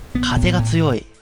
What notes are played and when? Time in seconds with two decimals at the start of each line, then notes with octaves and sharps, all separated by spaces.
0.14 A1 B3
0.36 A2
0.59 A2